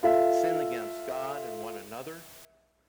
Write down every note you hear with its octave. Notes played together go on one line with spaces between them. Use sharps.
F4 A4 E5